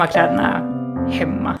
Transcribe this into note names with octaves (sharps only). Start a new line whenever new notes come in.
E5
C3 D5 F5
B3
C3
F2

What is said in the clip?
här kläderna hemma.